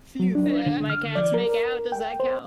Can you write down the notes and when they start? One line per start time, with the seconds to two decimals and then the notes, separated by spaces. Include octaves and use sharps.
0.20 F#3
0.35 D4
0.66 D3
0.90 F6
1.15 D5
1.34 A#4
1.92 G5
2.20 C5